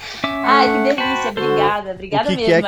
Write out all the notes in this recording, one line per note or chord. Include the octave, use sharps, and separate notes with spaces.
C#4 E5 D6
A3 F#5
F#4 C5 G5 A5 B5
D3 F#4 A4 C5